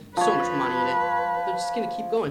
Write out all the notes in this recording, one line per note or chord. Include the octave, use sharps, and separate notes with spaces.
F3 B4 C#5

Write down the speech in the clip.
So much money in it. They're just gonna keep going.